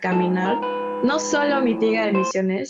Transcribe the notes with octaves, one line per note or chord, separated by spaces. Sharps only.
G#2 F3 A4
A#4
B4
A2 F3
C5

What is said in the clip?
caminar, no solo mitiga emisiones,